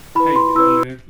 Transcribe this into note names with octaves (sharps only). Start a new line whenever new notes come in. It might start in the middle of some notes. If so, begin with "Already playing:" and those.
E4 B4 B5
C6
E4 B4 E6